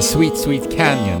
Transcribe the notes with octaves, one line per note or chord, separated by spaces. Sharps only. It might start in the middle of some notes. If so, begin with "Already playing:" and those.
Already playing: G#3 A#3 B3
G#4
B3
E4
G#3
G3 A3 B3